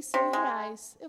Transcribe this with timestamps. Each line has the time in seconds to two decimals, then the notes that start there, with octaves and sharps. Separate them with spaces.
0.14 C3
0.33 G#3